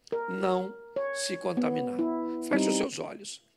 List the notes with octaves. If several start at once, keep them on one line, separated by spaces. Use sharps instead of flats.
A#4
C#5
B3
E4
G3 C4 D#4